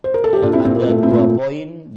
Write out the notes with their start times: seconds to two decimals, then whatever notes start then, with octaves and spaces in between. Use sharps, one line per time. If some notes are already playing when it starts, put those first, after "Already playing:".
0.04 C5
0.14 A#4
0.24 A4
0.33 G4
0.42 A#2 D4 F4
0.53 C4 E4
0.65 A#2 C4
0.76 A#3
0.87 A3 C4
1.03 C4 E4
1.11 A#2
1.18 C4